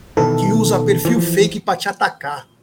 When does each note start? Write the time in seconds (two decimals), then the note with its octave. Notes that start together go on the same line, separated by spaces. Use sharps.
0.17 B2 D#3 E3 A4
1.05 E3 F3